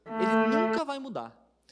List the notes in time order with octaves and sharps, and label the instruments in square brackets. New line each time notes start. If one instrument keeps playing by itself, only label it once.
[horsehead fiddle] A3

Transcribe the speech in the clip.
Ele nunca vai mudar.